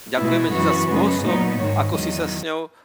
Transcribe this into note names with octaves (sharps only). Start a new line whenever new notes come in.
B2 G#3 B3 E4
F#2 E3 B3 F#4
F#2 C#3 G#3 B3
A#2 F#3 B3 D#4
G#2 D#3 G#3 C#5
E2 D#3 F#3 D#5